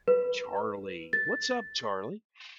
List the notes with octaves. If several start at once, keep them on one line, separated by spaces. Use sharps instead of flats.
B4
A6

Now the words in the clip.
Charlie. What's up, Charlie?